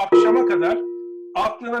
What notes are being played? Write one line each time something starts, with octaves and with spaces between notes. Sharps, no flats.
F4 A#4